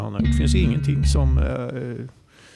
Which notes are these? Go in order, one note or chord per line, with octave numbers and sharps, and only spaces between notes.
A3
C#2 A#3
C#3
C#2